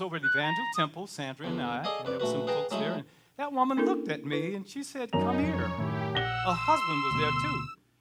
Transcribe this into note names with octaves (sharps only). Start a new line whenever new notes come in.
F#6
A#5
D#6
E2 D3
G#4 A4 D5 D#5 F5 G#5
F2 B4 D5
A#1 A3 F#4 B4
G#4 B4 F5 G5 A5 A#5
F#3 G#3 A3 D#4 E4
A#3 C#4 D4 E4 A4 A#4
E4 B4
F#2 D#4 A#5 F7
F1 F2 F3 C#5
A2 D#3 E4 G4
A#1 F#5 E6 A#6 E7 G7
C6
D2 B2